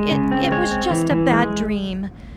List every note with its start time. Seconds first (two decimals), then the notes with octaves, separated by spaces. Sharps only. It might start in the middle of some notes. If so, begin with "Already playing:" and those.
Already playing: G#3
0.11 C#3
0.31 C4
0.52 G#3 C#5
0.71 C4
0.91 E3
1.11 E3
1.31 G#3